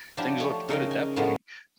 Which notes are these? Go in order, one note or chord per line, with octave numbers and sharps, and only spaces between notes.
F3 F#3 D4 E4 G4
A3 C#5
C#3 D#4 A#4 G5
G#5
A2 F3 F#3 G#3 A#3 B3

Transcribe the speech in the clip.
things looked good at that point.